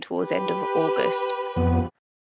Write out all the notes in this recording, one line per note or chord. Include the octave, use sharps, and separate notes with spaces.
G4 B4
F2 B3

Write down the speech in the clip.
towards end of August?